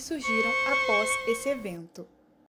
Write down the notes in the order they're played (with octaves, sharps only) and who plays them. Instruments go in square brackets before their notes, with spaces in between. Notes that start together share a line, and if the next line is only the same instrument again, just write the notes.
[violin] C5 C#6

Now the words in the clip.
surgiram após esse evento.